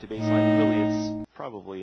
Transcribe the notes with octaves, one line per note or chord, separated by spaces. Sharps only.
A2 D#4